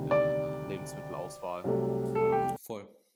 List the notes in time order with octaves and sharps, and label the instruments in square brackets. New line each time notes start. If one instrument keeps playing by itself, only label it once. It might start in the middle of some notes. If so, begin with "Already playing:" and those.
Already playing: [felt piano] D2 C3 D#3 G3
[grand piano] D5
[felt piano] C2 C3 F#3 A3
[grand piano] A4
G4